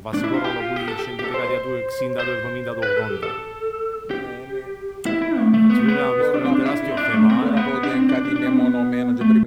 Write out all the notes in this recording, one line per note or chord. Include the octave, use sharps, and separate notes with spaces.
D4
E4
F4
G4
F4
G4
A4
G4
G4
A4
C5
C5
C5
B4
A4
G4
A4
G4
E4
E4
A3
A3
B3
A3
B3
D4
C4
D4
E4
C4
D4
A3
C4
B3
A3
B3
D4
C4
D4
D4
D4
C4
B3
A3